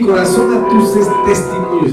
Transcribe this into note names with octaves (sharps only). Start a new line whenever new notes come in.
B2 F#3 A#3
A#4 C5
C3 E3 G3
B2 G#3 B3 A4 B4
G#4 A#4
C3 E3 G#3 B3 A4 B4
F#4 G#4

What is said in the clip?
corazón a tus testimonios.